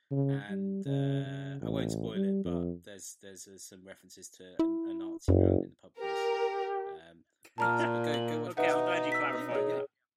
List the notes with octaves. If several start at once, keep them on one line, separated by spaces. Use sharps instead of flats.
C#3
G3
C#3
C#3
A1
G3
F2
E4
F#1 F#2
G4 A#4
A#2 A5 A#5 F6
F#7
B2 D#4 B4 E5 F#5
E6 B6
G#4 C#5